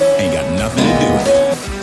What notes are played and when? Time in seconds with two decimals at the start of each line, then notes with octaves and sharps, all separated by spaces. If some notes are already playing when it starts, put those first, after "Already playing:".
Already playing: C#4
0.78 A#2 G#3 B3
1.25 C#4